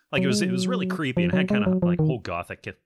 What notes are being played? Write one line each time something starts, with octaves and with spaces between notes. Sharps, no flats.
F#3
G#3
F#3
F3
F#3
G#3
F#3
F3
D#3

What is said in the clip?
Like it was it was really creepy and had kind of like a whole gothic